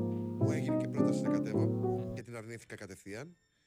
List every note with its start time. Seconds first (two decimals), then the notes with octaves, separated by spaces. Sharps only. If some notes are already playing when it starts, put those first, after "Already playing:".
Already playing: G#2 F3 A#3
0.40 B2 G3 C4 E4
0.68 D#4
0.97 C#3 F3 G#3 C4 D4
1.25 D4
1.54 A2 F#3 B3 E4
1.83 F#4